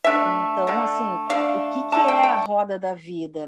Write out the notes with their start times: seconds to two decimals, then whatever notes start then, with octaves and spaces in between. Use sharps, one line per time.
0.04 D3 A3 D4 E5
0.67 D3 A3 D4
1.29 D3 A3 D4 F5
1.92 D3 A3 D4 A5
2.08 G5
2.23 G5